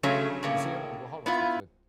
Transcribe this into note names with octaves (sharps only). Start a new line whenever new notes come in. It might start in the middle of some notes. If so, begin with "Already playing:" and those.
C#3 F#3 A3 C#4
A2 C#3 A#3
B3 E4 F4